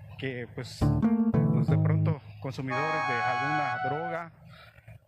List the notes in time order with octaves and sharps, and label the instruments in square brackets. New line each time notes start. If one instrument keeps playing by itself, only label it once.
[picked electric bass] C#2 A2 D3
A3 A#3
B2 D3 E3 A3
G#2 D#3
[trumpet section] C4 D#4 D#5 [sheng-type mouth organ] G#5 C#6
[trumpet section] E5 F#5